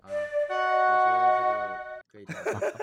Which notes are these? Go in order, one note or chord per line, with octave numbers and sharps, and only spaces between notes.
D5
F#4 D#5 F#5